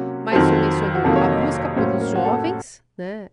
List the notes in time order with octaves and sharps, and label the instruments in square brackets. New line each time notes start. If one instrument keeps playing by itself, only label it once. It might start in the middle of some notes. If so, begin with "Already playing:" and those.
Already playing: [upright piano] C3 F#3 A#3 C#4 F#4
F2 D#3 F#3 C4 A4
F#4
F2 C3 D#3 F#3 A#3 A4
C#5
D#5
D#5
F5
C#5
A2 F#3 A#3 C#4 C5
A#4
F#4
A4